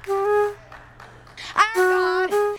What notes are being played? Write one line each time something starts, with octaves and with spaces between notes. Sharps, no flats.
G4
G#4
F#4
G#4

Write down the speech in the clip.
Our God